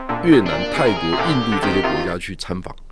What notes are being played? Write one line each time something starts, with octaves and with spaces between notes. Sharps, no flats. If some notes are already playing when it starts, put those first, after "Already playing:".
Already playing: C3
A#2 D3
C3
D4
A#2
C3 G#4
A#4
G#4
C3
A#2 D3 G4
D3
C3 D#3 G4
C3 D#3 F4